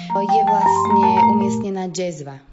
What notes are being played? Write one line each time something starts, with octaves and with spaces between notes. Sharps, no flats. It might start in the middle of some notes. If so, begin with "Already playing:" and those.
Already playing: F3
A3 A#5
G2 G5
F3 A5
G2 A#5
C6
A3
A#5
A#2 A5
A#5
A3
A#2